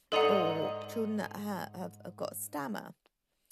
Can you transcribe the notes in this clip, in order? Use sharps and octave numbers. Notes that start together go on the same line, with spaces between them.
G#2 A4 D5 D#5 F#5 A#5